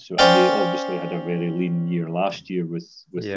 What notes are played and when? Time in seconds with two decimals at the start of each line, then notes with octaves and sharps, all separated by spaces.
0.18 C#4 C5 D5 F5 G5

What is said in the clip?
So, and they obviously had a very lean year last year with with Yeah.